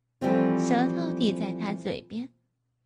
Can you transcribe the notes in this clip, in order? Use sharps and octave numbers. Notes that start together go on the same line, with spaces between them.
E3 F3 G3 A3 C4 F4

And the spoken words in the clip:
舌头抵在他嘴边，